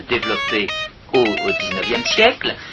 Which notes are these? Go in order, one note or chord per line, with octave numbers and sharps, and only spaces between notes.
D5
C#5
D5
D#5
D#5
E5
F5
E5
D#5
C#5
G#4
A#4
E5
D#5
E5